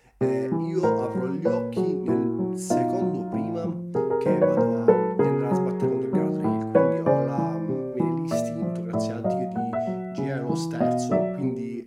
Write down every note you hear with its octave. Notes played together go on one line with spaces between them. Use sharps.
C3
E3
A2 A#4 C5
F#3
A#2 B4 C#5
F#3 F#4 G#4
A#2 E4 F#4
F#3
B2 D#4 F4
F#3
A2
F3
C3 G#4 A#4
G#4 A#4
D#3 F#3 A#4 C5
B4 C#5
A#2 A#4 C5
F#3 A4 B4
C#3 G#4 A#4
F#3
C3
D#3 F#3
A2
E3 B4 C#5
C#3 C5 D5
E3
C3
E3
A#2 D5 E5
F3
A2 D5 E5
F#3 D#5 F5
A#2 F#5
E5 F#5
F#3
C#3
E3
B2 D#5 F5
F#3 D5 E5
C3